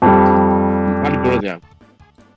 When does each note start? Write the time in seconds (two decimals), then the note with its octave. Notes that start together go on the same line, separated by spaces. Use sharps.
0.02 F2 G3